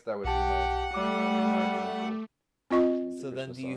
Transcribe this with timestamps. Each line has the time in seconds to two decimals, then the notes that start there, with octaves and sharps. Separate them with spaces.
0.24 B1 G4 F#5 A5
0.94 G3 A3 D6
2.70 C4 F4 D#5 C#6